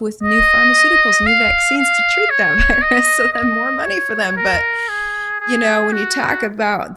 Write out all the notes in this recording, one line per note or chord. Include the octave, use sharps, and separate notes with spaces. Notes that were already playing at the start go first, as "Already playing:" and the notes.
D#5
F5
F5
C#5
D#5
D#5
C#5
A#4
G#4
G#4
F#4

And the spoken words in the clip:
with new pharmaceuticals, new vaccines to treat that virus, so then more money for them. But you know, when you talk about